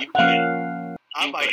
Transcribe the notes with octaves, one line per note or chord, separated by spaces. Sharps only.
F#5
F3 A#3 C#4 F5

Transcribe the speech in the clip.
You would. I You might would.